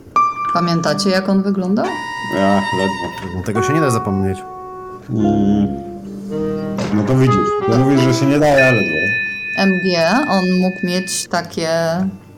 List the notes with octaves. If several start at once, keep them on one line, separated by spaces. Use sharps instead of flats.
D6
A#5 B5
F#4
C#2 F4 F5
D#3
G#2
G#4
G4
E4
A6 D#7